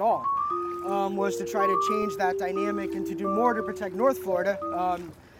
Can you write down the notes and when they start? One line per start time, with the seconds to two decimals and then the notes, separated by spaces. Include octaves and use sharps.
0.11 C6
0.24 C#6
0.37 D6
0.50 F4 D#6
0.85 F4
1.19 A#4
1.53 G4
1.59 C#6
1.74 D6
1.87 G4 D#6
2.21 G4
2.56 E4 D#6
2.90 E4
3.24 D5 D6
3.59 F#4
3.94 F#4
4.28 D5
4.62 E4 D#6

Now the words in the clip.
all um, was to try to change that dynamic and to do more to protect North Florida. Um,